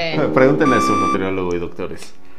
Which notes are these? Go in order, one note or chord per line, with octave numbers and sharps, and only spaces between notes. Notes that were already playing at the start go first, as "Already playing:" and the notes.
D#2
C2 D6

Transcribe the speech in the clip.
Pregúntenle a su nutriólogo y doctores.